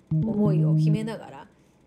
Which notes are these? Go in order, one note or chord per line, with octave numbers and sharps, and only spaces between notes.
D#3
A3
G#3
D#3